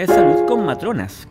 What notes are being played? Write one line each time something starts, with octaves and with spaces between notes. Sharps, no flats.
F4 G#4 C#5 F5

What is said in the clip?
de salud con matronas